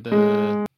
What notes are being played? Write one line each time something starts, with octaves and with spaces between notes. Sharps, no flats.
G#3